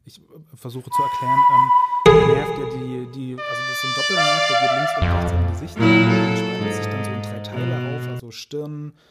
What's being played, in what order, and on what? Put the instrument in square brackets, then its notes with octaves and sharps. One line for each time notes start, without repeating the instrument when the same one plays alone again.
[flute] B5
[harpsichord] G#4 [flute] G#5
[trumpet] D5
[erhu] F5
[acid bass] F2
[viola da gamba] A#2 F#3 E4
A4
G#2
B2